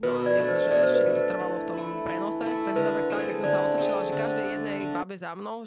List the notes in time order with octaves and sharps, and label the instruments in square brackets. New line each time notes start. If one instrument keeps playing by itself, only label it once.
[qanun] B2 [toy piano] B4
[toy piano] D5
[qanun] A3 D4 A4
[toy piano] C5
[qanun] B2 [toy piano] D5
[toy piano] C5
B4
[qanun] A3 D4 A4 [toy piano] C5
[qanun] E3
A3 E4
E3
A3 E4
[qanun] D3 [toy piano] B4
[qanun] A3 C4 G#4
[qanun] D3 [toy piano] D5
[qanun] A3 C4 G#4
D3
A3 D4
D3